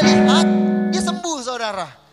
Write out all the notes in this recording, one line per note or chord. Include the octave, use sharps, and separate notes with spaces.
F#3 G#3 B3 D#4 F#4 D5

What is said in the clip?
lihat, dia sembuh, saudara.